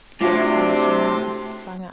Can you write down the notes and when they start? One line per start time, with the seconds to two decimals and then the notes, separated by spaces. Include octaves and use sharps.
0.21 A2 C3 D4 F4 F#4 C6 D6